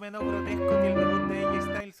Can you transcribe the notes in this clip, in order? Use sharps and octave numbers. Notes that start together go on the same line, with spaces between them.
F2 C5
F2
C#5
G3
D3 D5
F2
D5
F2